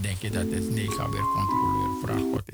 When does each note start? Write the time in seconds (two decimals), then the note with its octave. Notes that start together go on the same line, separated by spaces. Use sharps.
0.29 A3 C4 D#4 F#4 A4
0.88 C#4 F4 G#4 C#6
1.19 C6
1.48 C4 D#4 F#4 B5
2.08 C4 E4 G4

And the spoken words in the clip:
denk je dat is, nee, ik ga weer controleren. Vraag God